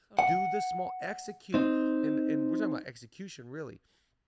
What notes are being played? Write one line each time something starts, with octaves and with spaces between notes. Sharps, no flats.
F#5
C4 D#4